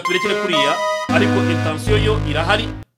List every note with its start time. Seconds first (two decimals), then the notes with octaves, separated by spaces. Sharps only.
0.05 C6
0.25 G#3
0.53 D#5 B5
1.09 G#2 B3
1.87 G#1